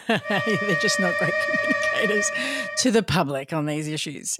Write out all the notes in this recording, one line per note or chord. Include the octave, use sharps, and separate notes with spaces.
D5 D#5